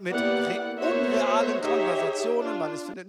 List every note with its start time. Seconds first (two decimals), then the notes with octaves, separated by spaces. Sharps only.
0.11 A#3 B3 E4 G4 D5 F#5
0.79 A#3 B3 F#4 C5 C#5 E5
1.63 D#4 G4 G#4 C#5 E5
2.39 D4 F4